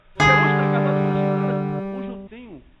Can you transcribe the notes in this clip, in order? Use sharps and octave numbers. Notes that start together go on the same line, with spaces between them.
D3 G3 G#4